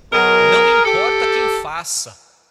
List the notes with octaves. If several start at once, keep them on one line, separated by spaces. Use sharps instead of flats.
B2 F#3 G#4 A#4
G4 A4